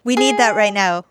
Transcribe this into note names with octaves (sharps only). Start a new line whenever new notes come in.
G#4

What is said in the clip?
We need that right now.